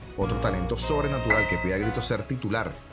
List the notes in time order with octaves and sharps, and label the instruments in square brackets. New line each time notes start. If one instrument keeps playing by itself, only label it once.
[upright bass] A#1 [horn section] A#3 C#4
[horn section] C5 D#5 A#5
[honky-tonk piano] B6
[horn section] B3 F4 F#5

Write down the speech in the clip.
otro talento sobrenatural que pide a gritos ser titular